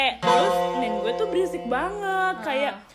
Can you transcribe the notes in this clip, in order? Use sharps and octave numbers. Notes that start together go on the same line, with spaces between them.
F3 B4